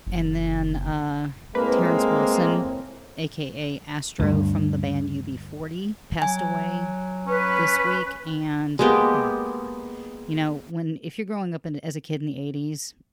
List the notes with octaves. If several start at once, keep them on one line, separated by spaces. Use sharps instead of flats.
F#1
A2 G#3 A#3 C4 B4
D2 G2
F#3 G#5
C#4 B4
G#3 A#3 B3 G4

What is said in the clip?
And then uh, Terrence Wilson, aka Astro from the band UB40, passed away this week. And oh god, you know when if you're growing up in, as a kid in the '80s,